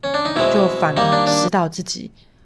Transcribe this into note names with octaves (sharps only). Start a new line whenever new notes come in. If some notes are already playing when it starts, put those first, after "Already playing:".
C#4
D4
D#4
B2 G#3 C4 E4
D#3 G3 A#3 D#4
D4
D4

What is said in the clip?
就反思到自己，